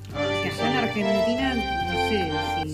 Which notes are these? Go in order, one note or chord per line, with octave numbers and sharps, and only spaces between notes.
D4 G4 D5
A#3 D4 G4 D5
A#3 E4 A4 E5
C4 G4 G5
C4 F4 A4 G5
A#3 D4 F4 G5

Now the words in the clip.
Ah, Porque sí, allá son, en Argentina, no sé si.